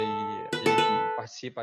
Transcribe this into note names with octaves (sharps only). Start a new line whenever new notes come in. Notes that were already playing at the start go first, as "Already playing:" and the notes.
Already playing: A4
B4
A4
B4